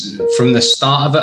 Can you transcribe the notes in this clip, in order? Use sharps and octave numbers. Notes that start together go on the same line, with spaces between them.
A#4